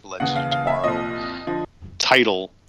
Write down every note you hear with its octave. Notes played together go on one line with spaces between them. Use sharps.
D#2 C#3 E3 F#5
F5
F5
E5
C2 A#2 F3 D#5
D3 F3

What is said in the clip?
the Legends of Tomorrow title